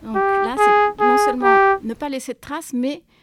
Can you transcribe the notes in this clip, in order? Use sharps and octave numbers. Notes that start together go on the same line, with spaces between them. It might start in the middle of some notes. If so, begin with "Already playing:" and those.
G4
G#4
G#4
G4